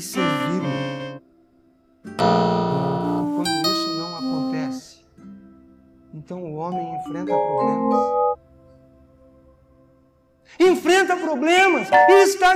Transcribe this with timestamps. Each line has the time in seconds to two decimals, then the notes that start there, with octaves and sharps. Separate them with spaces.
0.14 C4 D4
0.60 C#3 C5
2.19 A#1 F2 A3
2.68 C#3
3.02 D4
3.45 E4 G5
3.64 D#5
4.19 C4
6.72 F#5
7.06 D4
7.27 G#4 C5 D5 G#5 A#5
7.58 A3 C4 A#4 C5 G#5 C6
7.91 B4 D5 G#5 D#6
11.57 D7
11.92 D5 F#5 A#5 A6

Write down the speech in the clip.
servi-lo. E quando isso não acontece, então o homem enfrenta problemas enfrenta problemas e está